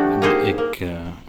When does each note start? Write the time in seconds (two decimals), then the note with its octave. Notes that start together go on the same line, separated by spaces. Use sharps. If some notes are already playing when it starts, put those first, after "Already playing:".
Already playing: F3 A3 D4 F#4 G4
0.22 A#3 D#4 G#4 C5
0.58 A#3